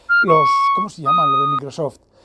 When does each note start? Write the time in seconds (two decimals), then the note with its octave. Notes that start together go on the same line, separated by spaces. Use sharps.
0.09 F6
0.28 C#6
1.06 D#6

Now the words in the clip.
los ¿cómo se llaman los de Microsoft?